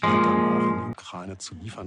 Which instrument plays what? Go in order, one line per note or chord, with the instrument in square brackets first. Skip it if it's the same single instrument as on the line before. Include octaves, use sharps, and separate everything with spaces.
[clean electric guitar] A#2 F3 G#3